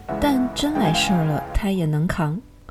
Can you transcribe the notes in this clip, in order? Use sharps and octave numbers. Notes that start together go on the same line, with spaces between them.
C#2 C#3 E3 G#3 E5 F#5
C#2 C#3 E3 G#3 G5
G#5
F5 G5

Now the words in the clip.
但真来事儿了，他也能扛。